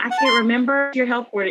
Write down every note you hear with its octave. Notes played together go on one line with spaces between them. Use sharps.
F#5
A5
C6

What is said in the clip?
I can't remember your health order.